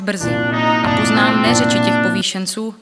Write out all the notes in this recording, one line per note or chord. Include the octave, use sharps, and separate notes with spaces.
C2 A#2 F3 D4
D#4
C2 A#2 F3 D4
C4
C2 A#2 F3 D4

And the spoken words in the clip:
brzy a poznám ne řeči těch povýšenců,